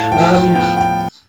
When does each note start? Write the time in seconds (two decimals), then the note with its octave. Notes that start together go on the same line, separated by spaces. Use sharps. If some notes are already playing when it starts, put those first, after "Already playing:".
Already playing: A2 E4 F5 A5
0.12 F3 G5
0.33 G5
0.55 B3 G5
0.77 G5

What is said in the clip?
Um, yeah.